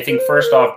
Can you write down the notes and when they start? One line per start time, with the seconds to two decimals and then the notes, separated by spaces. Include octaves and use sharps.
0.09 A#4
0.19 C5
0.43 A#4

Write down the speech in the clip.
think first off,